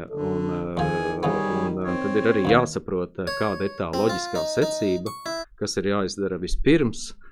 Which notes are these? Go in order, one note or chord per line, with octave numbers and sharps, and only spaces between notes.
D3 A4
D#2 D#3 F3 G#4
C#3 E3 G3 B3 G#4 C#5
C4 C#5
D#2 C#3 F3
C#5
C4
F4
D#4
D#4
C#6
E4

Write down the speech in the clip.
Un, eh, un tad ir arī jāsaprot, kāda ir tā loģiskā secība, kas ir jāizdara vispirms,